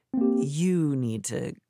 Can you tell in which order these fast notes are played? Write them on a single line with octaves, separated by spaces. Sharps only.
C4 A#3 G4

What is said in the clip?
you need to